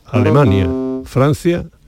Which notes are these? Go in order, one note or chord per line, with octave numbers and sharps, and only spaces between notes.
B2
D#3
D3
C3